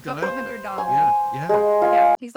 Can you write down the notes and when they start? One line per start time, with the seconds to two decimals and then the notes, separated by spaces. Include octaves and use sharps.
0.22 C5
0.78 G#5
1.49 G#3 C6
1.82 F4 G#5